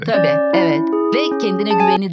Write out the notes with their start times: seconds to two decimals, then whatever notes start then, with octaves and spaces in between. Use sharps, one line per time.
0.14 C#4 D5
0.53 E4
0.93 G#4
1.32 C#4
1.70 G#4 A5
1.80 G#5